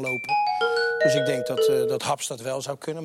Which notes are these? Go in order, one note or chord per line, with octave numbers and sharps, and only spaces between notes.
D7
G#5
F#5
A#4
F#6
D#5
B4
A4